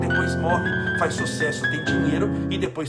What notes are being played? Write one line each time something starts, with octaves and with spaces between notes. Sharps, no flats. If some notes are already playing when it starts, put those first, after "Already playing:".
Already playing: F2 C3 F3 A#3
F#6
G6
A2 F#3 A3 G6
G#6
G6
G6
G#6
B2 G#3 C4 A6
A6
G#6
F2 C#3 E3 G#3 C#4 G6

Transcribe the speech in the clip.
depois morre. Faz sucesso, tem dinheiro e depois